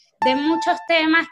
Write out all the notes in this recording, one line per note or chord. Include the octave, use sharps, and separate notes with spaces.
A5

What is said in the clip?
de muchos temas